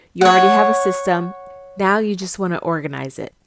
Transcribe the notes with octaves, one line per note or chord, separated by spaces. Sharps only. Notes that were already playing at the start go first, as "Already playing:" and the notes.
C#5 F#5